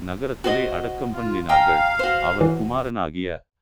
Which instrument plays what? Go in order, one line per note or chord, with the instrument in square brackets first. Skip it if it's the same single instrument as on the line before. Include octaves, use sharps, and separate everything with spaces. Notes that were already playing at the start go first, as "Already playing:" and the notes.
[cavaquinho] F#4 C5 D#5
[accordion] F4
[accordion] F5 [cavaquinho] G5 G#5 A#5
[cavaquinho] F#4 C5
[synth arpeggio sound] E3